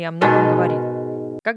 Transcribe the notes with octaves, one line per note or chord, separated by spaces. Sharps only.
G#2 B2 D#3 G#3